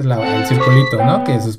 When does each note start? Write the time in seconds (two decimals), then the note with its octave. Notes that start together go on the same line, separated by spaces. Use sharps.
0.20 C4 A4 F#5
0.60 C5 C#6 D6 B6
0.97 B3 B4 C#5 G5